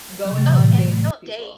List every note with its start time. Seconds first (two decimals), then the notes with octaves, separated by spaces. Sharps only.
0.25 F#3
0.31 C3
0.38 A3
0.44 E3
0.50 A2